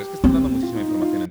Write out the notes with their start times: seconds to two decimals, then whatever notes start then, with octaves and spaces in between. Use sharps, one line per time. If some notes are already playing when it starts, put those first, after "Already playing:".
Already playing: G4
0.24 C4
0.63 F4
0.76 D#4
0.89 D#4
1.02 F4